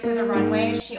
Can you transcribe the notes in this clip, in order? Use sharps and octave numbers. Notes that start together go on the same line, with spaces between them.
A#3
G#2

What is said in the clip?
for the runway she